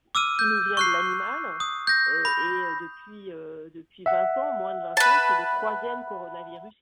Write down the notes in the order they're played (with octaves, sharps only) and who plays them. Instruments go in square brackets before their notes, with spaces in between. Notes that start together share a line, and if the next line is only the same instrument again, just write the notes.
[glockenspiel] D6 E6 F6 D#7
G6
C#6 F#6 C7
D#6
G6 A#6
B5
[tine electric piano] E5 F#5
[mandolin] B4 A5